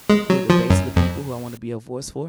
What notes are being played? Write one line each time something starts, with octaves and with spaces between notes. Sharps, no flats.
G#3
F#3
F3
F#2
F2